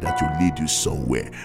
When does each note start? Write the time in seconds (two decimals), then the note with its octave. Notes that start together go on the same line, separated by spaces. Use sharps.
0.06 F#5 B5